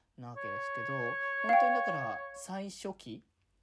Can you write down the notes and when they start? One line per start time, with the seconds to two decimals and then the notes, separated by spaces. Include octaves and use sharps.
0.37 C#5
1.49 F5 G5